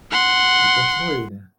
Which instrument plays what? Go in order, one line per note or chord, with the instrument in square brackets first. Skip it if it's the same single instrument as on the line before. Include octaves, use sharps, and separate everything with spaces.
[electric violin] F#5 C6